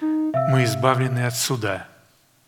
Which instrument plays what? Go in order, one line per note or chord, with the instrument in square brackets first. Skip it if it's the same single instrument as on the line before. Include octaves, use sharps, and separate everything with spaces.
[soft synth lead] D#4
[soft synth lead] C3 [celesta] E5 F5 E6